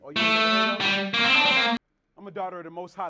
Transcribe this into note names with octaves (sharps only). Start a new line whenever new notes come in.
A3
G3
A#3
C4
D4
C4
A#3